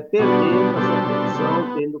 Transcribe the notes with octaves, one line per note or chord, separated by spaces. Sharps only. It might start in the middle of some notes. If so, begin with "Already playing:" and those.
B2 G3 B3 D4 F#4
B2 G3 B3 D4
B2 G3 D4 A4 C5
B2 G3 D4
C3 G3 B3
B3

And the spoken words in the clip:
perdendo a sua produção, tendo